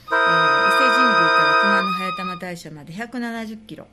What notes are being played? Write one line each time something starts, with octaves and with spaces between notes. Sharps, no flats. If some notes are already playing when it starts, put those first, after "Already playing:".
E4 A#4 C5 D#6